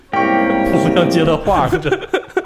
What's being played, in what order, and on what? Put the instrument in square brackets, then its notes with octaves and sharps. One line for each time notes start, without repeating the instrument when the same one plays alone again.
[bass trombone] C2 [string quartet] G#2 C#3 C#5 [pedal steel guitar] A#3 G4 [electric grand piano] G5 C#6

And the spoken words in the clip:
我不想接他话，这